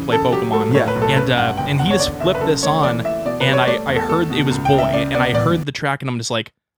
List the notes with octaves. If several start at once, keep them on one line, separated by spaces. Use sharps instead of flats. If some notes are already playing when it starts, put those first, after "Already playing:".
Already playing: C#3 E3
C#3 A4
F#3 G4
A3 A4
A2 C#5
B4
B1
A4
C#4 B4
G2 F#5
F#1 G5
E2 F#5
C#5
D3 D5
F#1 E5
B4
F#2 A4
A3 C#5
E3 D5
E3 E5
B2 D5
B4
G3
C#5
A3 D5
E2
A4
A3 A4
B2
C#2
G5
C#2
E5
C#3 D5
B3 D5
E3 D5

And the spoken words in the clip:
play pokemon yeah. and uh and he just flipped this on and i i heard it was boy and i Mhm. heard the track and i'm just like